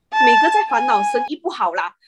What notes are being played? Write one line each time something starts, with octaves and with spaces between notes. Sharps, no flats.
A5
G#5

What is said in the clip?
每个在烦恼生意不好啦。